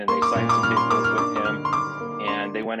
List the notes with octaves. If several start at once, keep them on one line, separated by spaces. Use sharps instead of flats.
A#3 C6
D6
A#2
D6
A#2 F6
C6
A#3 D6
F6
D4 D6
D6
D3 F6
C6
D3 D6
A#3
D4 C6